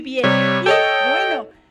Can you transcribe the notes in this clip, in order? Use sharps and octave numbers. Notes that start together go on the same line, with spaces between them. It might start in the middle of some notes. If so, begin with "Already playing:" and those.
C3 G3 C#5
A4 C#5 D#5 G5